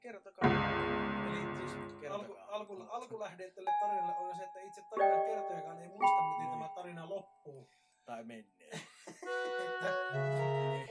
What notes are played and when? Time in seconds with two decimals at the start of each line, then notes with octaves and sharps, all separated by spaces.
0.41 G1 C#2
3.67 G#5
4.97 G4 A4 C5 D5 D#5 G5
6.01 G#4 G5 B5
9.26 F#4 B4
9.82 C#5
10.12 C#3 E5
10.38 A#4